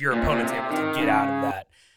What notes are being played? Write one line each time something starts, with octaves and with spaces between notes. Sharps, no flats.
A#2
C3
A#2
C3
D#3
C#3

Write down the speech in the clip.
your opponent's able to get out of that